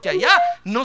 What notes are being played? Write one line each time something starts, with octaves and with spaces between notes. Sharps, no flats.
D5
F#4
B4
F5